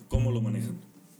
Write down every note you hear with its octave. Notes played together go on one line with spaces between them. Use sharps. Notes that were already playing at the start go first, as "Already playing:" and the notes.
A#2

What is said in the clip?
¿Cómo lo manejan?